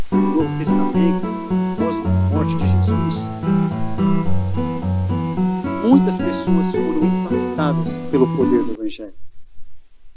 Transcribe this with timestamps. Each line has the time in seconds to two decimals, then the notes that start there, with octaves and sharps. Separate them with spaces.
0.12 G3 B3 D4 F#4
0.40 D3
0.67 G3 B3 D4 F#4
0.94 F#3
1.23 A3 E4
1.50 F#3
1.78 A3 E4
2.05 F#2
2.32 E3 A3
2.61 F#2
2.87 E3 A3
3.15 A2
3.43 E3 G3
3.71 A2
3.98 E3 G3
4.25 F#2
4.54 E3 B3
4.82 F#2
5.09 E3 B3
5.37 F#3
5.64 C#4 E4
5.92 F#3
6.19 C#4 E4
6.47 F#3
6.74 B3 F#4 A4
7.02 F#3
7.30 B3 F#4 A4
7.58 E3
7.86 B3 D4
8.13 E3
8.40 B3 D4